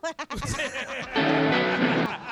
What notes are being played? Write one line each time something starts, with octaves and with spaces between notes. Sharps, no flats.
D#3 A3 C#4 A4
F#3 B3 B4
C3 E3 A3 B3